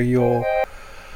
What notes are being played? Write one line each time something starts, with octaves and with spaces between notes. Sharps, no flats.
C5 G5
G#5
C5 D#5 G5